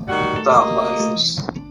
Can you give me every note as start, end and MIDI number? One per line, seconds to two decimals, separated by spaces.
0.08 0.39 51
0.08 0.39 55
0.08 0.39 66
0.49 1.18 58
0.49 1.18 75